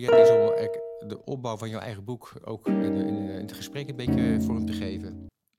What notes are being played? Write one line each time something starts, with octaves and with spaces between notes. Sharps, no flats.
A#4 E5
G3 A#3 C#4 D#4 G4
F2 C#3 A3 C#4 D#4 F#4